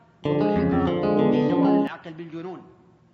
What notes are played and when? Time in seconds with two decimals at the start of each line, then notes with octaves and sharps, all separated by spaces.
0.25 D3 F3
0.41 G#3
0.56 F2 C#3
0.72 F2
0.87 D3 F3
1.03 G#3
1.18 D3 B3
1.34 D3
1.50 F3 C#4
1.65 G#3